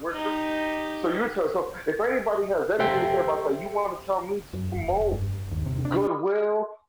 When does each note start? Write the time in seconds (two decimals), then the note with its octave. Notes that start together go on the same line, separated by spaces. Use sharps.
0.12 D#4 G4
2.79 G4 A4 C5 E5 G5
4.54 F#2
4.75 F1
4.92 F1
5.12 G2
5.52 D#2
5.66 C3
5.85 D4